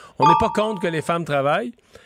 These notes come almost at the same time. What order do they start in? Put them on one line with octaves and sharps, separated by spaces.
A5 D6 A#5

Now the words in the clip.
On n'est pas contre que les femmes travaillent.